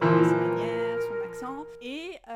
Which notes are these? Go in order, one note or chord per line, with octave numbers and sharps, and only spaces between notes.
A#2 E3 F3 A#4